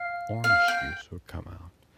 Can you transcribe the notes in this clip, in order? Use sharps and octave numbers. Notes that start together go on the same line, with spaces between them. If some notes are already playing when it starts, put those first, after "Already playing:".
Already playing: F5
F5
G5